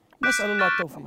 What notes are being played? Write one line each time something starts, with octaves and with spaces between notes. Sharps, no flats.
D6 F#6 G6 B6 D7
C#6 F6 A6 E7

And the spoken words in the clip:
نسأل الله التوفيق.